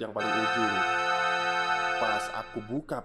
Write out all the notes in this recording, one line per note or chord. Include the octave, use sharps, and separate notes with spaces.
F3 A4 F#5 D#6 E6 G6